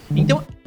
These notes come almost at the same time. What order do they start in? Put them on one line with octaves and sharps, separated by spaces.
D3 G#3 D#3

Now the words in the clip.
Então,